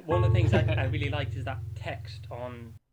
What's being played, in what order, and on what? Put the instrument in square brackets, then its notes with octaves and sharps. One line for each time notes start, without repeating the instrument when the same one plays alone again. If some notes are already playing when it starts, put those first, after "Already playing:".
[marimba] F2 A2 C3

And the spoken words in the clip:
one of the things I, I really liked is that text on